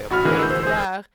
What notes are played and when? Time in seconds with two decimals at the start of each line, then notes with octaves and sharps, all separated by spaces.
0.10 A1 F#4 B5 F6
0.25 D3 E3 A#3 G#4 A#4
0.39 E6 G6
0.50 C5
0.63 G#4 C5